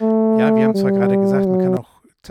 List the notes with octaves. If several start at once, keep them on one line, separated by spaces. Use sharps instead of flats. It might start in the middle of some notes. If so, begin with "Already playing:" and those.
Already playing: A3
G3
F#3